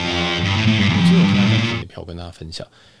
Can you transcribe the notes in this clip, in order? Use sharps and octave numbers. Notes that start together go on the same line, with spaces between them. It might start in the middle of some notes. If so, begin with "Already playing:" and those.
Already playing: F2
G2
A2
A2
G2
E2
G2
F2
F2
G2
G2
A2
A#2